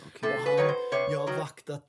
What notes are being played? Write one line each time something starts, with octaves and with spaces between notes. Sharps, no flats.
C3 A4
B4
D#3 F#3 C#5
C5
C3 C#5
D#3 F#3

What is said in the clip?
okej. Och han, jag har vaktat